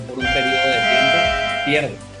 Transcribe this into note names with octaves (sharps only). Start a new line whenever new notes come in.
F5 G5
G#3 E5